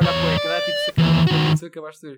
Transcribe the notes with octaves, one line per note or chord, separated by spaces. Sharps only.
E2 C#5
D5
D#2 E3
D#3 F#4